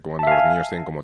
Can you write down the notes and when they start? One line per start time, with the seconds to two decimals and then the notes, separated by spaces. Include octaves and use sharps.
0.19 A5
0.23 E5
0.27 F5
0.32 G#5